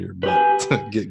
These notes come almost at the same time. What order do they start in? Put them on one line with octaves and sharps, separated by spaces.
B4 G4 G#5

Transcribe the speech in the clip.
your butt to get